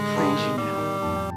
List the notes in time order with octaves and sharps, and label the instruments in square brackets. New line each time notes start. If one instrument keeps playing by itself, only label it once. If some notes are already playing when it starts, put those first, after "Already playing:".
Already playing: [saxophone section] G#3
G2
D#3
D#2 G3
D#3
D#2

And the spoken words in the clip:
praise you now.